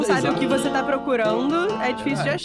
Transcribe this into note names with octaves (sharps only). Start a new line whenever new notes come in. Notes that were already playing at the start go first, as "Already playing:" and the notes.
Already playing: A3
F3
E3
F3
A3
A#3
C#4
A#3
F3 G3
G3
A3
D3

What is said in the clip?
Ainda- sabe o exato. que você tá procurando, é, É difícil verdade.